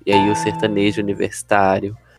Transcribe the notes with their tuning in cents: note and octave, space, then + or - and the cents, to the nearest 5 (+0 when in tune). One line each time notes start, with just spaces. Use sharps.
E3 -10 A5 +0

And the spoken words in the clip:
E aí o sertanejo universitário.